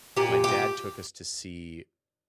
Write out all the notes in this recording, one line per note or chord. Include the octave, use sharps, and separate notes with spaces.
A#2 G4
G4